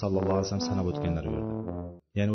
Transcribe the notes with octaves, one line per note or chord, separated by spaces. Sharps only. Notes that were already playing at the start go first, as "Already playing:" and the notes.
G2
B3
D3
A2
F2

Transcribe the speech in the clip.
sallallohu alayhi vasallam sanab o'tganlar u yerda ya'ni